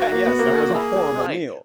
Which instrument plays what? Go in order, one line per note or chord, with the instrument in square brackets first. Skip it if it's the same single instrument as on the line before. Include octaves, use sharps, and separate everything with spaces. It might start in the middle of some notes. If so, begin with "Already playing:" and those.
Already playing: [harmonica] F#4
[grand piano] A#3
B3
A#3
[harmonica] E4 G#4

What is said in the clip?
Then yes, that was a horrible right, meal.